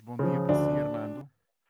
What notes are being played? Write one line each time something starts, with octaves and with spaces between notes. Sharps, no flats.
C#3 F3
D2 D4